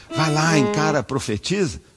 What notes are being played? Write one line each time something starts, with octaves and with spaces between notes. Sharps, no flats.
E4
G#3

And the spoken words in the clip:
Vai lá, encara, profetiza